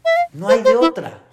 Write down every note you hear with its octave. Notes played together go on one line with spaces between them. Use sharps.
E5
F5
C5
C5
E4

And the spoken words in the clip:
No hay de otra.